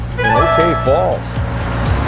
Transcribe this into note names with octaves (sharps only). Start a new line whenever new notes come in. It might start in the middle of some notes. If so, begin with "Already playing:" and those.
B4
G#5
A5
D5
E5